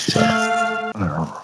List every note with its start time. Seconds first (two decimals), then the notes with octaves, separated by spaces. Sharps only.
0.14 A3 F5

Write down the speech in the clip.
Uh,